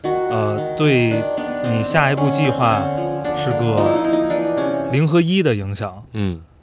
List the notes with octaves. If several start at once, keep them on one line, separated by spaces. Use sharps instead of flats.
D#3 F#4
G#3
D#3
D#3
D#3 D4
B3 D4
B3 C4
D#3
D3 C#4
D3 C4
C4
D3 C#4
F3
D3 D4
A#3 D4
F3 D#4
E4
D#4
A#3 E4
D#4
E3 D4
C3 C#4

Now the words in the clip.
呃对你下一步计划是个零和一的影响，嗯